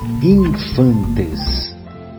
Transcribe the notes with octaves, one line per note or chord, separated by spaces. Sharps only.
A#2
C#3
C2
G#3
E2
D3
A1
F#1
E4
C#2
B1